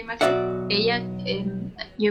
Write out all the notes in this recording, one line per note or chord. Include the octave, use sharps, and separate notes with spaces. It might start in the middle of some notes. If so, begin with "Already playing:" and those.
B1 B2 F#4 D5 E5 F#5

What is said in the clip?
imagen, ella, em, yo